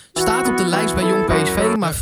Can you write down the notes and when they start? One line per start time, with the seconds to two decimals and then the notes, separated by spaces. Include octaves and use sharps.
0.16 E3 F#4
0.45 B3
0.73 E3 F#4
1.01 E4 A4
1.30 F#2 F#4
1.59 F#3 A4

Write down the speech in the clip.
staat op de lijst bij Jong PSV, maar